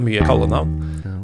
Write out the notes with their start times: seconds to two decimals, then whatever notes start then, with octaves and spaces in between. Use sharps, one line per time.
0.20 D#2